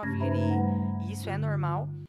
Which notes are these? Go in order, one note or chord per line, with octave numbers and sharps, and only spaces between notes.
G2 C#3 A3 C#4 G#6 A#6
D#4 B4 C5 E5 A#5 B5
G3 F#5
D3 F4